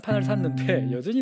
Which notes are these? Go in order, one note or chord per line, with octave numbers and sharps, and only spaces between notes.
C3